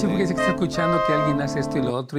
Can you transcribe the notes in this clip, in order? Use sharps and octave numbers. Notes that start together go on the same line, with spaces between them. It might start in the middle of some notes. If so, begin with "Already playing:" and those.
Already playing: D3 A3 C4
C5 D#5
C5 D#5
D3 A3 C4